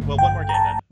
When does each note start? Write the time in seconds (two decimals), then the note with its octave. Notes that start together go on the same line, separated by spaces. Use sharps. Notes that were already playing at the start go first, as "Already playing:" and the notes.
Already playing: A1 G2 D3 A3
0.19 G5
0.49 A#5
0.54 A5